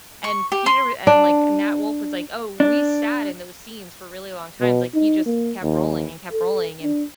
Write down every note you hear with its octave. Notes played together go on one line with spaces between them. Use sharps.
C#6
G4
C6
D4
D4
B2
D#4
A#3
D#2
A4
D4